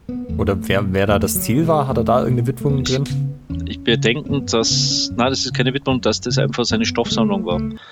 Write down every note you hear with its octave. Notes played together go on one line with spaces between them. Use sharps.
B3
E2 A3
B2
E2 A3
F#3
B2
G#3
E2 A3
B2
A3
E2 B3
C#3
E2 C#4
C#3
C#4
F#2 B3
C#4
C#3 B3
C#4
F#2
C#3
F#2
C#3
F#2 B3
G#3
C#3 A3
C#2 A3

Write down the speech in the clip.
Oder wer, wer da das Ziel war, hat er da irgendeine Widmung drin? Ich, ich denken, dass, nein, das ist keine Widmung, dass das einfach seine Stoffsammlung war.